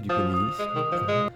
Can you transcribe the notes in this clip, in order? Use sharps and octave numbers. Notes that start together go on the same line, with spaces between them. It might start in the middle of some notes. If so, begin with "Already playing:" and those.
F3 D#6
D#6
G#3
D#3
F3
G#3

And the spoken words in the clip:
du communisme Mhm.